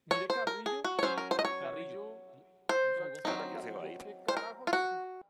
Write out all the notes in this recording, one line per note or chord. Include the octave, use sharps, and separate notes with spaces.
C#5
C5
A#4
G#4
F#4
C#5
F#3 C#4 C5
A#4
C5
D#5
C#5
C5
F#3 C4 D#4
C5
A#4
F4
F#4